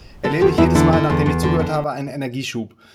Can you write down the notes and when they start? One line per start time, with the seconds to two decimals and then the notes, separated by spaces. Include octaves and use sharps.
0.24 D3 A4
0.41 E2 G4
0.58 E2 E4
0.75 D3 E4
0.93 D3
1.10 E2
1.26 E2
1.43 D3
1.59 D3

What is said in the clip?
erlebe ich jedes Mal, nachdem ich zugehört habe, einen Energieschub.